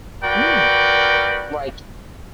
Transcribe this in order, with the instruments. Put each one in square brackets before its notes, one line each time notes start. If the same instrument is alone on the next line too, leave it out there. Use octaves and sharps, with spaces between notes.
[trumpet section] F#4 A#4 B4 D5 G5